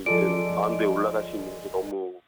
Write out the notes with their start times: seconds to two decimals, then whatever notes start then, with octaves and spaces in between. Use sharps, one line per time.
0.06 F3 G#3 F4 A4 D5 D7